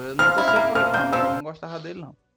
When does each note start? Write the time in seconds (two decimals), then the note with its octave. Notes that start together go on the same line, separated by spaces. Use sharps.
0.19 F3 F6
0.38 E4
0.48 F6
0.56 A#3
0.75 F3 F6
0.93 A#3 G6
1.13 F3 E6